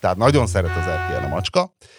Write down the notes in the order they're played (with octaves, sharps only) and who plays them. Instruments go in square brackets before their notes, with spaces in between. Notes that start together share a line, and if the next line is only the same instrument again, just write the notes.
[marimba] F2
[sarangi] F#4